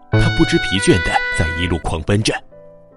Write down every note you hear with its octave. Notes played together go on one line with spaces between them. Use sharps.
A2 F#5
B4